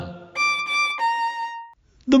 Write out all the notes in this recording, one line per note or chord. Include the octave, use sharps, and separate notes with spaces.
D6
D6
A#5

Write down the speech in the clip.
The